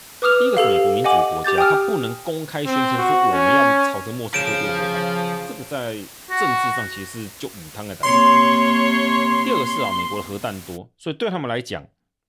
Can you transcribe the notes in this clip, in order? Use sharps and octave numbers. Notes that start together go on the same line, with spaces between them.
B4 D6 D#6 F6 F7
G4 A4 F5
D#5 F#5 G#5 D6 F#7
G4 D6 G6 A6
G5 G#5 D#6 F6
C4
F#4
C#4
C#3 F3 D7 E7
F#4
C3 A#3 C#5 C6